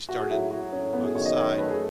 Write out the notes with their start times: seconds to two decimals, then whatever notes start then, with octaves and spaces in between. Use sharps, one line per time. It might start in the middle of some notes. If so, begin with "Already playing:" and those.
0.08 A2 F#4
0.19 G#4
0.29 F#3 E4
0.41 E4
0.51 F#3 F#4
0.72 A2 C#4
0.93 F#2 B3
1.04 G#4
1.15 D#3 C#5
1.26 D#5
1.36 F#2 C#5
1.58 A3 B4
1.70 G#4